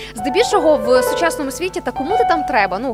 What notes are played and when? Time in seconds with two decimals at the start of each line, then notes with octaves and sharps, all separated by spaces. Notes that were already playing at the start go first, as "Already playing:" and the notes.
Already playing: A4
0.18 F#5
0.29 A5
0.41 G5
0.51 B4
0.62 C5
0.74 D5
0.85 C5
0.96 B4
1.07 A4
1.96 G5
2.10 F#5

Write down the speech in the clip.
Здебільшого в сучасному світі та кому ти там треба, ну